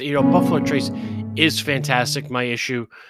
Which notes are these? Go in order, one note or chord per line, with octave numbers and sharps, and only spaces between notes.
A#2 C#3 F#3 A#3 B3 C#4
G#2 A3
D3